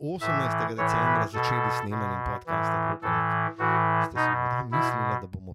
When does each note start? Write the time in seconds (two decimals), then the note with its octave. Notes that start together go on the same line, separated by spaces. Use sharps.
0.21 A2 E3 E5
0.77 A2 E3 C#5
1.06 B4
1.34 B2 A4
1.90 B2
2.47 A2 E3
3.02 A2 E3 A4
3.58 A2 E3 F#4
4.15 B2 D#4
4.72 B2 E4